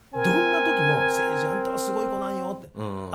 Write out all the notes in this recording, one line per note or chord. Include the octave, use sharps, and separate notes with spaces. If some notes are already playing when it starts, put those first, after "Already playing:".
C4 A#4 G#5